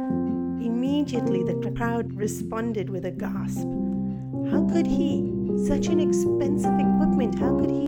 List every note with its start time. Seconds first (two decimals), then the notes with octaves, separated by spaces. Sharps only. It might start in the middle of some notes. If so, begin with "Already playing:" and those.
Already playing: C4
0.10 F2
0.29 F2
0.48 F3
0.68 F3
0.87 F2
1.06 C#3
1.15 C4
1.25 E3 A#3
1.45 C3
1.64 C3
1.83 F2
2.02 C3
2.22 F2
2.41 F2
2.60 C3
2.79 C3
2.98 C3
3.17 C2
3.37 C3
3.56 F3 C4
3.75 C2
3.94 C3
4.14 C3
4.33 A#2 C#4
4.52 C2 E4
4.71 C2 C4
4.91 C2 C#4
5.10 A#2 F4
5.29 C2
5.49 C2 G#4
5.68 A#2
5.87 C2 F4
6.06 F3
6.25 A#2
6.45 C2
6.64 C2 G4
6.83 C2
7.02 F3
7.22 C2
7.41 C#2 C#4
7.60 C#2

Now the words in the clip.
Immediately, the crowd responded with a gasp. How could he? Such an expensive equipment, how could he